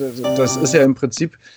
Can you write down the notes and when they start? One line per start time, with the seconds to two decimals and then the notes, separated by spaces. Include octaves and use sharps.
0.24 C3 D5 D6
0.48 C3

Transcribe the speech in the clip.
das ist ja im Prinzip